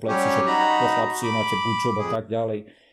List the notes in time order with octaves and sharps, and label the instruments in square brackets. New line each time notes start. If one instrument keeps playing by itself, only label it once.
[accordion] F#3 G3 C#4 G4 C#5
D#4 F#4 A#5 B5
B5 D6
F2 G#4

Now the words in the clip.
pleci, že po chlapci máte good job a tak ďalej.